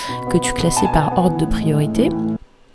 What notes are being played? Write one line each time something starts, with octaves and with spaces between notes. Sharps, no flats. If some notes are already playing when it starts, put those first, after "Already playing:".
Already playing: B5
B2
B3
B3
B2
B2 A5
G#5
B3 A5
G#5
B3
E3
A2
G#3
A2
E3
A2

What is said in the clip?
que tu classais par ordre de priorité.